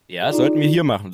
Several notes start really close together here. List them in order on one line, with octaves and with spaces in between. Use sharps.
G#4 D5 F4 D#4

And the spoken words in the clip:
Ja, sollten wir hier machen.